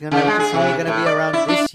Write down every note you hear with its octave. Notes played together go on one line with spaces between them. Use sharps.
C#3
G#3
G#4
C3
A2
D5
E4
D4